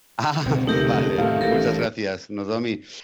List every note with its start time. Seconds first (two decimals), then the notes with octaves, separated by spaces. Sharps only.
0.46 C#2 B2 C4
0.67 F1 D2 C3 A3 D#4 G4 A#4
1.18 A2 D#3 A3 F5
1.41 A1 A2 E3 G4 A4 A#4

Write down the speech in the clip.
Ah, vale. Muchas gracias, Nozomi.